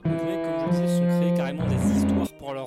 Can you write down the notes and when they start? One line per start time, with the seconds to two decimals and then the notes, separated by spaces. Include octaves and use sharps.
0.05 E3
0.67 F3
1.59 F#1 B1
1.82 F2 G#3 C4 C#4